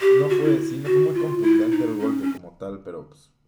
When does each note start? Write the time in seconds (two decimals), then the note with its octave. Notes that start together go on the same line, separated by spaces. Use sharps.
0.01 G4
0.30 F#4
0.43 E4
0.86 F#4
1.14 F4
1.43 E4
1.71 D#4
2.00 C#4
2.22 C#4